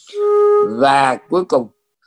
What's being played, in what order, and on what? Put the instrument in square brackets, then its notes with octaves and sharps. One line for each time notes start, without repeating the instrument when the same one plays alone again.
[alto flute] G#4